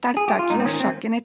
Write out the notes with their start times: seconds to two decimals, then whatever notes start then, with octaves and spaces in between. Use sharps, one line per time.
0.17 G#4
0.28 G4
0.39 F4
0.50 G#2 D#4
0.60 C4
0.65 D#3 C#4
0.80 C4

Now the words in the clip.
tar tak i årsakene